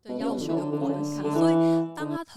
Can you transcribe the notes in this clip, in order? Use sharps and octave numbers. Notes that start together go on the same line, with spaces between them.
B2
C#3
B2
D3
E3
D3
D3
C#3
D3
D3
E3
D3